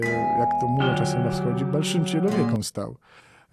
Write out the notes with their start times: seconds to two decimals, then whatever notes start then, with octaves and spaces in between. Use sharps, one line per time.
0.02 E2 G#3 G#5
0.80 D3 F#3 F4 G4
2.28 A#2 G#3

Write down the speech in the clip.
jak to mówią czasem na wschodzie, balszym cielowieką stał.